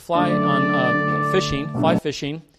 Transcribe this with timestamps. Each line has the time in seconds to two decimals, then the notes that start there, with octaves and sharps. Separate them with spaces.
0.14 F#2 D3 A3 D4 D5
0.94 D3 A3 D4
1.74 B2 F#3 A3 D4